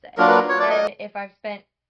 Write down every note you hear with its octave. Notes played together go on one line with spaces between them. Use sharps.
F#3 A#3 D4 F4 A#4
B4
C#5
D5
D#5